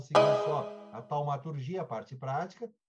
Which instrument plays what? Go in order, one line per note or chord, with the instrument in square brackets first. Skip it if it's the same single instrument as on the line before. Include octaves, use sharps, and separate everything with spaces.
[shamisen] G#3 E4 D#5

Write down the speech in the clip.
seguir só a taumaturgia, a parte prática,